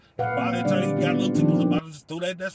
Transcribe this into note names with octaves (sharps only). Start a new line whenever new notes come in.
A#2 B4 F5 F#5
A#3 C4
D3 G3 D4 D5
D#3 B3 F4 G4
D#3 F3 C4 D4